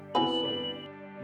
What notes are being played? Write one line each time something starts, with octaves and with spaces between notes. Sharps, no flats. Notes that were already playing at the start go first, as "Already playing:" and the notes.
B3 C4 E4 F#4 B4 G#5 F#7